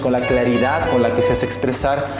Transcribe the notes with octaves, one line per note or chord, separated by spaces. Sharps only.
C#5
C#5
B4
B4